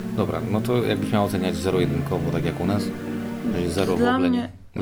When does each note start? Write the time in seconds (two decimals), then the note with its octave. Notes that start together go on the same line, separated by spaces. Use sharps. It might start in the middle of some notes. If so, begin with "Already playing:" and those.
Already playing: A#2 F#3 A3
0.72 D#3 G#3 C4
1.64 C#3 E3 A3 D4 F4
2.56 G2 D#3 F#3 A#3 D4
3.48 D3 F#3 A3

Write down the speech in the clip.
Dobra, no to jakbyś miał oceniać zero-jedynkowo, tak jak u nas? Zero dla w ogóle mnie, nie.